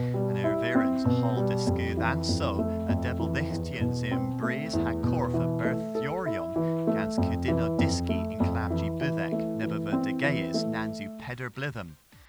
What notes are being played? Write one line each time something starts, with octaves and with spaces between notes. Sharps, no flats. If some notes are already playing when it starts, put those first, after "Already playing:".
Already playing: B2
G3
E4
C4
B2
G3
F2
E3
F2
A3
F2
E3
E2
B2
C4
A3
E2
B2
E3
A3
A4
E4
E3
A3
F2
E3
F2
A3
F2
E3
E3
A3
E3
C4
E3
A3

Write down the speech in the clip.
And er a hall discudd anso a debel dichtians in breeze ha corfa berthiorion gans cudino disci in clavgi buddek nebava de geis nanzu peder blitham.